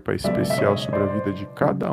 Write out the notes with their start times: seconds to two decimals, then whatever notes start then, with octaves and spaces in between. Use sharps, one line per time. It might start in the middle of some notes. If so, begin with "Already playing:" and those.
0.24 C#2 B2 F#3 D5 E5
0.50 E5
0.58 C#5 D#5
0.93 C5 D5
1.61 C#3 F#3